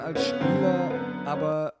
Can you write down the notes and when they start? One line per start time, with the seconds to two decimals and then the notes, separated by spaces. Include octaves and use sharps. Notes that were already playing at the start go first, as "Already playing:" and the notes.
Already playing: F2 C#3
0.15 B3 C#4
0.40 F#2 D3 C4
0.90 B3
1.35 C#4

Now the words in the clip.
als Spieler aber